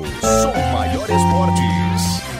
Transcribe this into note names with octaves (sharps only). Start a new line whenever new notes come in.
A1 A3 C#5 G5 E6
E2 C4 C5 F5 F#5
F#2 F3 G5 A#5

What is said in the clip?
Som Maior Esportes.